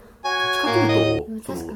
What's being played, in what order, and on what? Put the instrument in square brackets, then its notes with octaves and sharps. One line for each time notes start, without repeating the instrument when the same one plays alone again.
[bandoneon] F#4 C#5 [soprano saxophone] G#5
[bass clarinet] A2 [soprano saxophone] A#3
[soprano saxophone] D#5